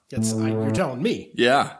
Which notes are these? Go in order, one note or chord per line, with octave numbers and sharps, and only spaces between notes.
A2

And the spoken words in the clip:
That's I, you're telling me Yeah.